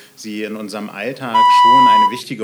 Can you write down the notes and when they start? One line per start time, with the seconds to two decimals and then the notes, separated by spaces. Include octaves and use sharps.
1.34 B5